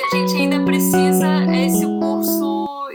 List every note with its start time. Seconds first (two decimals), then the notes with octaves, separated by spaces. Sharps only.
0.03 C#6
0.12 F#3 B4 B5
0.39 C#4
0.66 F#3
0.93 F#3 F#4 F#5
1.21 F#3
1.47 E4
1.74 G#3
2.01 E4
2.28 E4